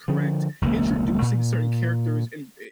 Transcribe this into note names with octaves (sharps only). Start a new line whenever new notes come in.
D3 F3
E1 C#2 C3 A#3
A#2